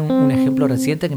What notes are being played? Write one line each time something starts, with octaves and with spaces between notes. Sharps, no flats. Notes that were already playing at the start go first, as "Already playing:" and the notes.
C4